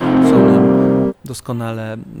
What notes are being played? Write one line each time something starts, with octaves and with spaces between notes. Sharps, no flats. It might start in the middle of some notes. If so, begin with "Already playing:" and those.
Already playing: C3 F3 D#4
C4
A#3
G3
A#3